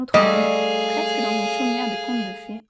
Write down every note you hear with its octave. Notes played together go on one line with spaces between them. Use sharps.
G3 A3 G#4 D#5 F5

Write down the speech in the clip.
autre monde, presque dans une chaumière de contes de fées